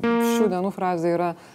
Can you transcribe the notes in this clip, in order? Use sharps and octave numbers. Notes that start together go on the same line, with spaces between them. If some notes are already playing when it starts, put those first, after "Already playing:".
A#3